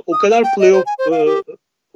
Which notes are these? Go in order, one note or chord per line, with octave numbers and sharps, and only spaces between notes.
D#6
F5
G5
D#5
C5
G#5
C5
F5
G4